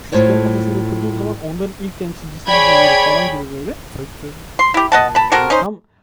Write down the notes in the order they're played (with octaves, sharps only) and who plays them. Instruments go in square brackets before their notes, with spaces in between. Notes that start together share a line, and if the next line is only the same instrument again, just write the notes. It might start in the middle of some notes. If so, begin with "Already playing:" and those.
[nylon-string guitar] A2 F4 C5 C#5 A5
[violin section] G#4 C#5 D5 G5 B5 G#6
[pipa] C6
E4 G4
D#5 F#5 A5
A5 B5
C3 F#4 A4 A#4
C#4 D#4 C5